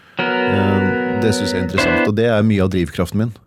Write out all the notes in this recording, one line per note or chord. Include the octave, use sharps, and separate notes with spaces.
F#3 B3 A#4
B3 D4 E4 C5